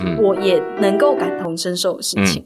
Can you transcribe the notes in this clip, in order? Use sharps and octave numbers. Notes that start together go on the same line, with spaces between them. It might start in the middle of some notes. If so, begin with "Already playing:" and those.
Already playing: E4 G4
F#4 A#4
E4 G4
D4 F#4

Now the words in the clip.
我也能够感同身受的事情。